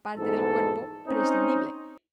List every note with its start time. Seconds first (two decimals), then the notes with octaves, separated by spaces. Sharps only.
0.17 A#1 E2 G#2 B2 A4
1.08 C4 C#4 D#4